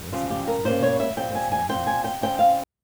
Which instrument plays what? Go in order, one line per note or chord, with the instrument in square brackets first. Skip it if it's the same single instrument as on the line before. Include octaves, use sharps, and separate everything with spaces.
[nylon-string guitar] F2 C#3 G3 C4 F4
G4
A#4
G2 G3 A#3 C#4 C5
C#5
E5
A#2 G3 C4 G5
G#5
G#5
A#2 F3 C4 G5
G#5
G5
C#3 G3 C4 G5
F5